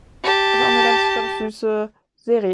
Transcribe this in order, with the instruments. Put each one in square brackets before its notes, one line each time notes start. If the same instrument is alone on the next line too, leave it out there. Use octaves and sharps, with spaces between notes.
[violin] G4 A5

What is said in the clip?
ist auch eine ganz, ganz süße Serie.